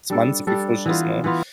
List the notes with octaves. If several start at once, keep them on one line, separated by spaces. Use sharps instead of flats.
G3 D4 A4
G3 D4 A4
E3 B3 F4
E3 B3 F4